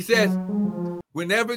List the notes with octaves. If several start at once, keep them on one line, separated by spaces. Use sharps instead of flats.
F#3
G#3
F3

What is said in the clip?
says, whenever